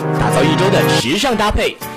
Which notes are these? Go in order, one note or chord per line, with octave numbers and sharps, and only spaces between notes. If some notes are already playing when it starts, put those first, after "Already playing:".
Already playing: C3 D#3 F#3
A#5
G#5